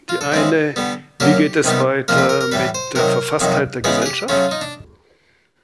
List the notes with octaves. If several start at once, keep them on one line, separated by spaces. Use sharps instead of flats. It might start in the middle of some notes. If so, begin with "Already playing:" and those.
F4
A4
C#3 E3 G#3 C4
D3 G3 B3
F#2 D3 F#3 A#3 G4
C3 D#3 G3 B3
F2 C3 F3 A#3 A#4
B4
A#4
A#4
A2 E3 G3 B4
C5
C3 D#3 F#3 A#4
F2 C3 D#3 F#3
C#3 E3 G#3 B3 G#4
G#4
G4
C#3 F#3 A3 C#4 F4
D#4
D4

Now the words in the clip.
Die eine, wie geht es weiter mit der Verfasstheit der Gesellschaft?